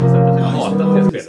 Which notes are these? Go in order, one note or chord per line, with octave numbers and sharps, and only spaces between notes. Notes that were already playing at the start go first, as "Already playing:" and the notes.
Already playing: C3 F3 A#3 C#4
D#3 G3 B3